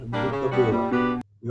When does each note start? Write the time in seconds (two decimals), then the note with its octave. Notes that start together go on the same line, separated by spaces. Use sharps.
0.11 G3 A#3 D4
0.31 C#3
0.52 G3 B3 D4 F#4
0.72 A#2 G3
0.91 B2 B3 D4 G4 B4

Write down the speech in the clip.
не тут-то было. И